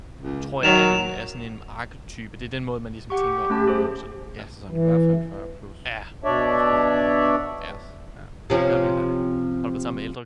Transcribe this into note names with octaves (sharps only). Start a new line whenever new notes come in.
C#2
D#3 F#3 E7 F7
G4 F#5 C#6
A3 C#4 A5
G#4 C5
E3
B2 D4 C#5 D5 E5
C3 F3 C#4